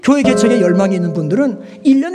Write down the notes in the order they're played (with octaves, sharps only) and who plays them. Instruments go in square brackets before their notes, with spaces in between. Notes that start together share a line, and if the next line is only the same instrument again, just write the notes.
[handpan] F#3 G#3 C5 E5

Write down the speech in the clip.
교회 개척에 열망이 있는 분들은 1년에